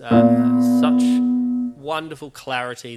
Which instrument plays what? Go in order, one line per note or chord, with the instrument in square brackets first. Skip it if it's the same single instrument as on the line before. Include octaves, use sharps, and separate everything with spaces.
[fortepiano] A#2 [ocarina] B3